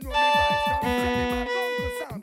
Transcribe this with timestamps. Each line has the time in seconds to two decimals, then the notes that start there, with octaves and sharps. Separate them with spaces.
0.11 D5 A5
0.83 B3
1.48 B4